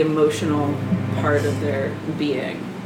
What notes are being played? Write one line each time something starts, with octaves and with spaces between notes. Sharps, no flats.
G#2 C3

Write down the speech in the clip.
emotional part of their being